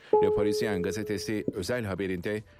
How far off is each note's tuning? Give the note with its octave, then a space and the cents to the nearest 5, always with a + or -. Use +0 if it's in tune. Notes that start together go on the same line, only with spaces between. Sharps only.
G#4 +40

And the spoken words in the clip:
Le Parisien gazetesi özel haberinde